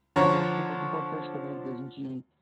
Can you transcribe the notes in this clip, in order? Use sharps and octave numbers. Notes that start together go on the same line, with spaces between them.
D3 F3 C#5 A#5